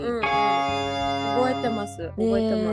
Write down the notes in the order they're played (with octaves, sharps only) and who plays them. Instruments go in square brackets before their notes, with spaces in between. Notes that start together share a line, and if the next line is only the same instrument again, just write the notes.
[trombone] C#3 [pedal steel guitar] G#4 G#5 C#6 [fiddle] F5